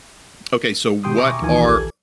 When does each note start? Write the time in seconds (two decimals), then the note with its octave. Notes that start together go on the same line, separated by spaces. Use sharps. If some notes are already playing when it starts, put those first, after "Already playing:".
1.04 B2 D#3 G4 G5 C6 D#6
1.18 E5 G#5 A#5 C#6 D6
1.41 D2 D#3 E3 F4 G#5
1.62 A#1 G4 A4 G#6